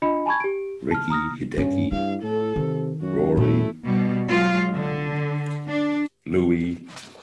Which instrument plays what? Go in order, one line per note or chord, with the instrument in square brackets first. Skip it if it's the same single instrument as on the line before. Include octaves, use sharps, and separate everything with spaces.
[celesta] D4 F4 D#5 B5 C#7
G#5 A5 B5 C#6 G#6
G4 D7
A5 F6
A#5 D#6 F6 A#6
[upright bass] G2 [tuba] C#4
[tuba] G2 [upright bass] E4 [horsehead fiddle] F5
[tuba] A2 [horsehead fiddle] A4
[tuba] C3 [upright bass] D#3
[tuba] F#2 [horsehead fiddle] F#4
[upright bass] A#2 [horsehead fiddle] A3 E4
[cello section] B2 G3
F#3 G#3 F4
D3
D4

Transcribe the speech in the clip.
Ricky, Hideki, Rory, um, ähm, Louis,